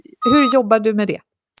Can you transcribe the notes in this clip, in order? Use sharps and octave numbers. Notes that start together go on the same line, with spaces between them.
D#6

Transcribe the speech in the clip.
hur jobbar du med det?